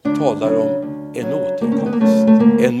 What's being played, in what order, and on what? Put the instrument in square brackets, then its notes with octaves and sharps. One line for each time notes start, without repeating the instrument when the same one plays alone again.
[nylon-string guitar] D2 D4
C#3 F#3
D2
C#3 F#3
D2 A#3
C#4
C4
B3
A#3
C#3 F#3 A3
A3
D2 A#3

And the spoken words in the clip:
talar om en återkomst, en